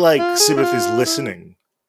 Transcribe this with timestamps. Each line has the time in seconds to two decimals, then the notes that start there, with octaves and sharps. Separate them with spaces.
0.19 F4
0.40 G#4
0.57 E4
0.62 F4
1.06 E4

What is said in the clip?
like Sibeth is listening,